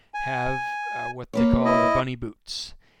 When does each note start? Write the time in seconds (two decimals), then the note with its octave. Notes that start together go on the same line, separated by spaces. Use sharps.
0.14 G#5
1.33 A#3 B4 C#5
1.65 E4 D#5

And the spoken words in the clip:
have uh, what they call the bunny boots.